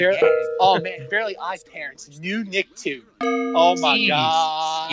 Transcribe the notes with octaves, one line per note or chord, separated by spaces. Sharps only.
A#4 B4 D#5
C4 A#4 C#7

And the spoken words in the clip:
Fair- gag. oh man, Fairly Odd Parents, new Nicktoon. Oh my Jeez. god.